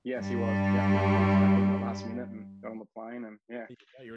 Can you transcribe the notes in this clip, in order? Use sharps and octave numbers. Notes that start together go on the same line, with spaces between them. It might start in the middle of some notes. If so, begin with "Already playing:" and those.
G2 G3